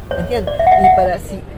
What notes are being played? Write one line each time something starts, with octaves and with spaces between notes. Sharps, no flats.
C#5
D5
E5
F#5
E5
F#5